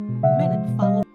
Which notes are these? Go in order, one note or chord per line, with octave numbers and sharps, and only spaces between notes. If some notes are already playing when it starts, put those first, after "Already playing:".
Already playing: G#3
B2
C#3 E5 F#5
F3
G#3
B2
G3 D#5 F5